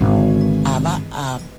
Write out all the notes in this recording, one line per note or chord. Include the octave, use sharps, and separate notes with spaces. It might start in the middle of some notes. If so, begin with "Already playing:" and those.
G#1 D3